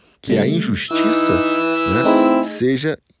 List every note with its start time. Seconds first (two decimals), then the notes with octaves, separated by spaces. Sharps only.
0.28 C#3 G3 A3
0.91 E3 D#4 E4 E6
2.04 A3 C4 D#4 E4 G#4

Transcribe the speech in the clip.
que a injustiça né, seja